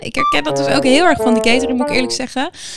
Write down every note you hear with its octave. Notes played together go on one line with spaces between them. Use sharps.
D6
A#5
C#3
C2
F5
A3
D#2
D4
A#2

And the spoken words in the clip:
Ik herken dat dus ook heel erg van die catering, moet ik eerlijk zeggen.